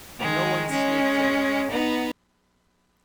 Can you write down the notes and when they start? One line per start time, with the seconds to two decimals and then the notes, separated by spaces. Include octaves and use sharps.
0.20 D#3 G#3
0.70 G#3 C#4
1.71 B3 D#4